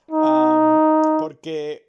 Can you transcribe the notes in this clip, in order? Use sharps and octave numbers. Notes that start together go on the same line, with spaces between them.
D#4